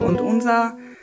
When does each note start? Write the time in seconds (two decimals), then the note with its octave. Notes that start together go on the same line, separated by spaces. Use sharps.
0.01 A#3
0.08 F3
0.15 B3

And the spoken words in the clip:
Und unser,